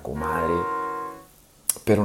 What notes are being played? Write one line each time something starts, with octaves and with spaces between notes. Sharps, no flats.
E3 C#4 F#4 A#4 C6